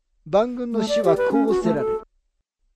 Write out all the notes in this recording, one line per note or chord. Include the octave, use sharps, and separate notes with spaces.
A3
D5
G4
B4
C#4
F#4
A3
A4